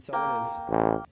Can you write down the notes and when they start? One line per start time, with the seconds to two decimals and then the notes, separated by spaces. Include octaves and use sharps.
0.13 A#3 G5
0.69 A1